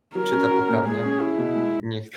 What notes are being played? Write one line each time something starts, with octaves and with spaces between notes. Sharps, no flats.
F#3 A#4
C#4
F#4
A#2
G#3 G#4
C#4
E4 G#4
B2
G#3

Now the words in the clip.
czyta poprawnie. Nie,